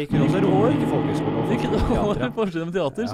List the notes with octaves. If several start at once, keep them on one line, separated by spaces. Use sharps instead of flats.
A#1 D3 D#3 C4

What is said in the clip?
jeg gikk jo også Romerike folkehøgskole og Forstudien med teater, Ja.